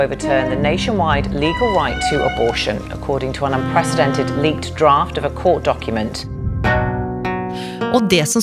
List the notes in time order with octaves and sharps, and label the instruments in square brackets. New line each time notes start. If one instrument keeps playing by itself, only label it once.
[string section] D#4
C2
G2
B5
F#5
[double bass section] B2 D#3 [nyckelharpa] C4
[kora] B2 F#3 D4 F#4
F#3
A#3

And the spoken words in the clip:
overturn the nationwide legal right to abortion, according to an unprecedented leaked draft of a court document. Og det som